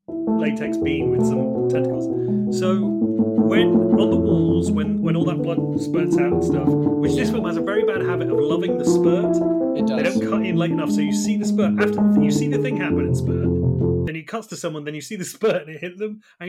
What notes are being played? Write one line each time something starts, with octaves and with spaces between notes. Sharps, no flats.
E4
A3
A3
E4
E2
B2
A3
C4
B2
C4
E4
B2
G#3
B2
G#3
E4
A2
A2
A2
F3
A2
A2
F2
E3
F2
G#3
G#3
E3
D3
B3
D3
D3
F3
F3
E2
D3
D3
D3
E2
A3
E4
B3
A4
B2
E4
A4
F3
B3
F3
F3
E4
E4
C4
A3
C4
A2
A3
E3
D4
G#3
G#3
G#3
G#3
G#2
G#4
G#3
D3
D3
G#4
D4
F2
C3
F2
F2
C3
F2